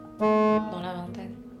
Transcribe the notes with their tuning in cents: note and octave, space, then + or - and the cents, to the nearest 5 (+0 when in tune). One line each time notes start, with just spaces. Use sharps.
A3 -45